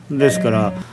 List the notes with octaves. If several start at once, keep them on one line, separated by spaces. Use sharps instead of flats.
D#5
F#3
F#3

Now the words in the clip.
ですから